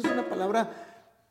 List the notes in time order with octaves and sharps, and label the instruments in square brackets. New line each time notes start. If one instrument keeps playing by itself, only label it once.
[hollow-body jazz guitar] E4 F4 C#5 D#5